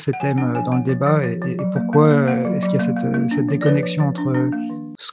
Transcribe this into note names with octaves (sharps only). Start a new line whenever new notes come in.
F#5
F3 G#5
D4 F#5
F3 G#5
F3 F#5
F3
F3
F3
F3
F#3
A#3
A#3
A#3
A#3 F#5
F#3
F#3
A#3
A#3
A#3
D4
F3
D5
F3 B4
F3
F3
D4
D4
A#3
D#3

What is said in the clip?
ces thèmes dans le débat et, pourquoi est-ce qu'il y a cette, déconnexion entre ce